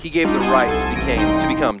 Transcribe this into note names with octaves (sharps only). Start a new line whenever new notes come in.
G3 D4 D#4 F4
F#5 G#5 A5 C6 D#6
C2 A4 G#6 D#7
A1 A#6 D7 D#7
C2 D#4 G5 C6 A#6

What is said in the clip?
he gave the right to, became, to become